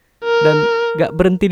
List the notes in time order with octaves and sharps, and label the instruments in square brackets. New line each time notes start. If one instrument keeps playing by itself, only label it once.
[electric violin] A#4